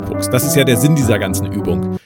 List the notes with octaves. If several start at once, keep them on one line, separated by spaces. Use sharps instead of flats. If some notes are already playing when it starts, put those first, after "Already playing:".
Already playing: G2
D4
E3
B3
G2
G2
F#3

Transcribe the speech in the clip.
guckst. Das ist ja der Sinn dieser ganzen Übung.